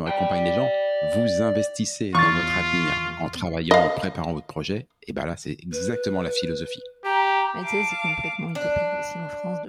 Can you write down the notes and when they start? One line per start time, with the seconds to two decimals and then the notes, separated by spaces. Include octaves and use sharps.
0.07 D5 G5
2.15 E2 F4 C#6 A6
3.71 D#5 F5
5.72 B4
7.05 G4 A#5
7.63 F5 A5 D6
8.55 D4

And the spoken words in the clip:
accompagnes les gens, vous investissez dans votre avenir en travaillant, en préparant votre projet, et ben là, c'est exactement la philosophie. tu sais, c'est complètement utopique aussi en France de